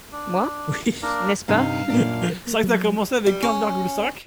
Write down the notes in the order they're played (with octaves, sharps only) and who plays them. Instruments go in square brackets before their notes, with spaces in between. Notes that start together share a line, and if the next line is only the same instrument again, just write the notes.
[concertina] D4
A#3 D4 A#4
[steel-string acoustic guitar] G2 C3 D#4 [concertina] F5
[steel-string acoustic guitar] F#2 A#2 D4
[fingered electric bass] F#3
[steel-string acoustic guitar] G3
C#4